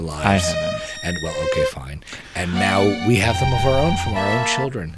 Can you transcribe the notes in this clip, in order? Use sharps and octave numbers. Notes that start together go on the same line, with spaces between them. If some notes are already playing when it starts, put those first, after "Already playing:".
D#5
A#6
C5
A#3 D5 F#5
F2 G5 A#5
A#3 E5 A5 B5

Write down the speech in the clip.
lives. I haven't. And well, okay, fine. And now we have them of our own from our own children.